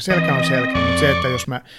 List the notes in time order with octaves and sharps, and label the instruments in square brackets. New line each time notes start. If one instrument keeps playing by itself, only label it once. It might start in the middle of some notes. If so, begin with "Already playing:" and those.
[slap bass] E3 [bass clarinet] C4 [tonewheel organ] D#5
[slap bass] F2 [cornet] D5 [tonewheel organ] C#6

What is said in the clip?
Selkä on selkä, mutta se, että jos mä